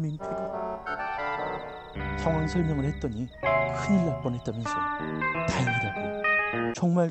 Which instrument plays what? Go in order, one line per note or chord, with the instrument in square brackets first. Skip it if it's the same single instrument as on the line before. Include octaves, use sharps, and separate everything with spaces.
[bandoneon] F#2 G3
F#3 A3
D2 A4 F#5 F6 G6
D5 G5 A5
D3 F5 A5 B5
B2 D3 D#3 F#3
[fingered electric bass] C#2 [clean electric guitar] G2 B3
[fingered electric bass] D#2 C3 [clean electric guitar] F#4 G#5 C6 [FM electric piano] C#5 E5
[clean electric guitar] D4
D#2
C5
E3
F#2
G5
G#3
D#5
G#4
A#2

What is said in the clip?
민폐가. 상황 설명을 했더니 큰일 날 뻔했다면서 다행이라고, 정말